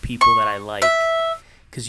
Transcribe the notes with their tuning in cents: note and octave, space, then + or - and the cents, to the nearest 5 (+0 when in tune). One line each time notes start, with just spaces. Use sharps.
C#6 -20
E5 -5